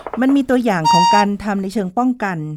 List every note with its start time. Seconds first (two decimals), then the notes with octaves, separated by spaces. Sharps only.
0.85 A#5